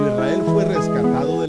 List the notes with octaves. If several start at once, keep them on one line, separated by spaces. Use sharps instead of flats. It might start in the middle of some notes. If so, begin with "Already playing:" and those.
Already playing: G#3
E4
E3
G#4
B3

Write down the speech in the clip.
Israel fue rescatado de